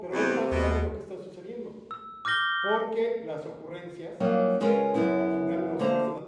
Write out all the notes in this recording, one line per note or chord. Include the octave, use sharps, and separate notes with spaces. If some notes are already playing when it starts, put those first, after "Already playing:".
E2 C3
D#2 B2
E6
D6 F6 G6 A#6 G7
F#3 G3 A#3 C#4 D#4 F4
C#3 G#3 C#4 F4 A#4 B4
F#2 A#2 C#3 B3 E4
D3 A3 A#3 C5 A#5